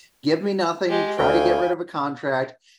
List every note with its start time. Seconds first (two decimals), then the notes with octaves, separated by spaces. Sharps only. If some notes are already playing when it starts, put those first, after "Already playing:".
0.89 G#3 G4
1.19 D2 C#5 F5 G5 G#5 B5